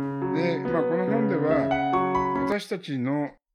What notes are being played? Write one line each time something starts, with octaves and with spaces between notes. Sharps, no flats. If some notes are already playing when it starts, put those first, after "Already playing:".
Already playing: C#3
F#3
B3
C#3
C#3 E5
F#5
F#3 C#6
B5
C#4 B5